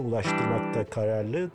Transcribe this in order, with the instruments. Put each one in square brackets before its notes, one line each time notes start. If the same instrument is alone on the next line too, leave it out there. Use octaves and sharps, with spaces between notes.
[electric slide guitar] E3 G3 D4